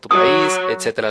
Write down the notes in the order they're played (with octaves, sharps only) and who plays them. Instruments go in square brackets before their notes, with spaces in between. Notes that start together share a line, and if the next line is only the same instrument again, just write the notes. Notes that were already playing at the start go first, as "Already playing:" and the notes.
[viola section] F#3 [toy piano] D#6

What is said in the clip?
tu país, etcétera.